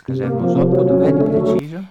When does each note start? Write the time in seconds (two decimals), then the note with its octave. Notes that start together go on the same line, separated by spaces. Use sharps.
0.08 C3
0.23 A#3
0.40 F3
0.56 C3
0.72 F#3
0.89 C#4
1.05 D3
1.21 A3
1.37 F#3